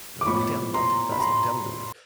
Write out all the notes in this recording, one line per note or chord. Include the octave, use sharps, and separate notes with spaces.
D6
A2 F3 G#3 B3 B5 C#6
A#5 C6
B5
A#5 C6